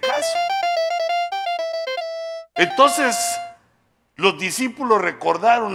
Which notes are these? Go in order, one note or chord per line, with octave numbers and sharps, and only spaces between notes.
C5
D5
E5
F5
G5
F5
E5
F5
E5
F5
G5
F5
E5
E5
C5
F5
E5
F5
G5
F5